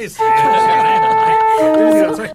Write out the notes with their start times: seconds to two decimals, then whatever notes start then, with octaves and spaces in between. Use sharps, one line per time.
0.20 A4
1.59 D#4